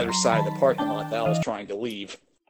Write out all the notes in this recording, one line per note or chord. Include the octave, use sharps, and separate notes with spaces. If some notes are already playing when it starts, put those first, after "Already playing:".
Already playing: F#3
A#5 C6
D#3 A5 B5
D4 G5 A5
E3 D#5 F5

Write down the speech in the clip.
other side of the parking lot that I was trying to leave.